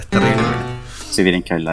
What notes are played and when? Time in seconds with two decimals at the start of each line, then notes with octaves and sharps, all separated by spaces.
0.12 G3
0.21 C3
0.29 A3
0.38 A#2
0.46 B2